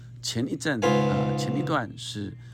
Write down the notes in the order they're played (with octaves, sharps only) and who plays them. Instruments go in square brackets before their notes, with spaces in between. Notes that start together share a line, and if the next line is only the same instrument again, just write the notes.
[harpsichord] C#2 G#2 F4 B4 F5 G#5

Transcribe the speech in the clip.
前一阵，呃，前一段是